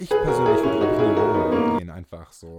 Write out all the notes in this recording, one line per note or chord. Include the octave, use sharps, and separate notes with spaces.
G#4 B4
F#4 A#4
E4 G#4
C#4 E4
D#4 F#4
E4 G#4
F#4 A#4
B3 D#4
A#3 C#4